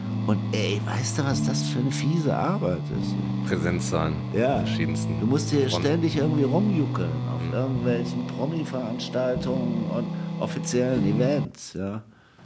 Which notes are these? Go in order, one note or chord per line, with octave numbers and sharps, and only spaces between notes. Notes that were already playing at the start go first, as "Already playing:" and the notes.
Already playing: A2 G3 B3
D3 A3 D4
B2 G3 D4
A2 E3 A3
B2 B3 D4
C3 F3 B3
E3 G3 C4
D3 G3 D4